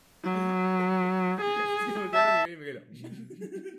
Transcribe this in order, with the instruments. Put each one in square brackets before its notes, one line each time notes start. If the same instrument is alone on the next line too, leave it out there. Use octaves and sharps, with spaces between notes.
[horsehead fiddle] F#3
G#4
E5 A5